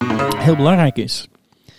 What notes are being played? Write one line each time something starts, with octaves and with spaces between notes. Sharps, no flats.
B2
A2
C#3
G#2
G2